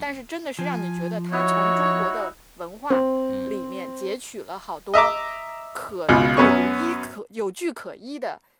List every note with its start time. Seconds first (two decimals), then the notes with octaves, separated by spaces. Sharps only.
0.59 F3 G#5
1.32 D#4 E4 F#4 C#5
2.90 C4
4.94 D#5 E5 A#5 D6
6.09 G#1 C#2 B2 F4
6.37 F#2 B3 C#4 C#6